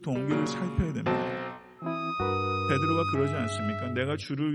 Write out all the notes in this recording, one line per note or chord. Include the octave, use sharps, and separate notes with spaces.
G3
A#2 C#3 F#3
B1 F#3 C4 A5
E3 C4 E4 D#6
G2 F#4 A#4 B4
G#4 E5